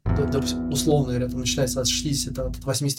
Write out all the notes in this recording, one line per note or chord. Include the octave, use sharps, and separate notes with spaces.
G#1 E2